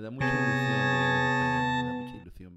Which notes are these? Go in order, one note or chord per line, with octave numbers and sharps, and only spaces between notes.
C3 B3 G#4 C#5 A5 A#6